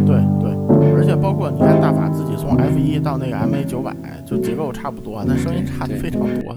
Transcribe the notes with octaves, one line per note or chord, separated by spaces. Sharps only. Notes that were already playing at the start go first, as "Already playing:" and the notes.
Already playing: G2 D3 G3 B3
D3 F3 A3 C#4
D#3 G#3 C4 E4 G4
E2 C3 D#3 F#3
E3 G#3 C#4
B2 F#3 A3
E2 C#3 F#3 B3
B2 G#3 B3